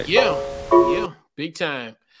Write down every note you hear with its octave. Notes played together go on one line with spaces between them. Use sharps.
G#4 A#4 C#5 F5 A5 A#5
F4 G#4 C#5 E5 B5 C#6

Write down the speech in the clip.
But yeah, yeah, big time.